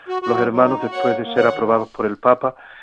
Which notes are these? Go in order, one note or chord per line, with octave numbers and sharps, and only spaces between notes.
F#4
F#4
F#3
F#3
D#4
F#4
A#3 C#5 F#5
A#3
A#3
D#3 C#5 F#5
D#3
D#4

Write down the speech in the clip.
los hermanos después de ser aprobados por el Papa,